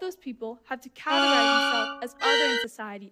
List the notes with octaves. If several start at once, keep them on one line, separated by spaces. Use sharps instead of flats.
C#4 D6 F6 F#6
A#4 F#6 G6 B6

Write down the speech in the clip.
those people have to categorize themselves as other in society